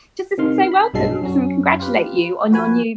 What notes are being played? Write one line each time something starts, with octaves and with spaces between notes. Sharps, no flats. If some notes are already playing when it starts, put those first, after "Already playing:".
C3 D#3 F5 C6
B5
B1 G2 F#3 G#3 A4 C7
F#2 F#3 C#4
F4 G4 B4
F3 F#4 B4 G#5